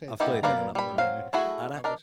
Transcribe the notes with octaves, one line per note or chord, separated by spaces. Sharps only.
A#3 B3 D#4 E4 G4
A#3 B4 D5 F5 A#5
G3 B5
F#3 C4 F5
A3 E4 F#4 G#4
D4 A#4 D#5